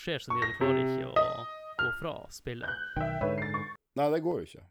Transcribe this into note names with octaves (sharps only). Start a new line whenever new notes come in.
C#6
A#6
C3
D#5
F6
F#6 G6
B1 D#3 E5 G5
G#2 D3 B4 C#5 E5
A6 C7
C#6